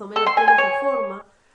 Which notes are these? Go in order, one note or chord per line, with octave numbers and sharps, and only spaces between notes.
A4
C6
G#5
G#5
C#5